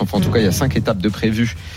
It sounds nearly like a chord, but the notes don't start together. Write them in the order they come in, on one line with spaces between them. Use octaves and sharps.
F#3 D3 G#2 F2